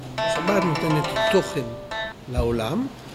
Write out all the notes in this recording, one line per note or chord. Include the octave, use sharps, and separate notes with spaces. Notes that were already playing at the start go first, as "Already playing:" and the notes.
A3
D3
E3
D3
E3
F3
G3
A3
G3
A3